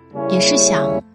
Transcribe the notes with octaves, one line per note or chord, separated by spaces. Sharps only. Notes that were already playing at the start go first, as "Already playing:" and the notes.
C#3 G3 A#3 C#4 E4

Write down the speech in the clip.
也是想